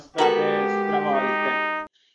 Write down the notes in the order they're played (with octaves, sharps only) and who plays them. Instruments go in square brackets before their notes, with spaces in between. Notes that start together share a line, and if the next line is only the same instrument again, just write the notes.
[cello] G#3 G4 [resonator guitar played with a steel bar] B3 F#4 A4 [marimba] A#4 A#5
[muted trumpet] D#4